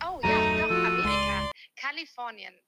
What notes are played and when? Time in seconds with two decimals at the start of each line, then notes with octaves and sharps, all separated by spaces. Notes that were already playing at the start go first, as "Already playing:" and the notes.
0.23 D#1 F#2 F#3 A3 D#4 A#5 D#7
0.70 F3 F4 F#4 A4
1.05 C#2 G#3 D5 C6